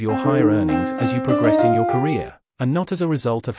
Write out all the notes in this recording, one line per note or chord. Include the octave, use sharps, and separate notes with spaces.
C4
D3
D#3
C4
C4
D4
D#4
F4
G4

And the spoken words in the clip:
your higher earnings as you progress in your career, and not as a result of